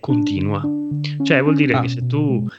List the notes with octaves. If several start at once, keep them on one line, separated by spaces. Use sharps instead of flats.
D4
D3
D4
D3
C#4
C#4
B2
B2
G#3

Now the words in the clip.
continua cioè vuol dire ah. che se tu